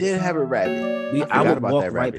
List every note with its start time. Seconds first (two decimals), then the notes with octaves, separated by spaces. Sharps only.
0.17 E3 E5
0.65 A#3 F#4 C#5
0.82 F#3 D5
1.33 G#3 B3 D#4 G4 G#4 B4 C#5 A5